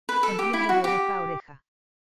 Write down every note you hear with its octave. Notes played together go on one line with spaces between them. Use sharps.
B4
A4
G4
E4
F#4
G4